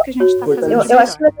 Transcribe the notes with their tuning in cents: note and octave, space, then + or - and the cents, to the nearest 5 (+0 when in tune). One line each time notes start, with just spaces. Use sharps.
F#4 +0 C#5 -5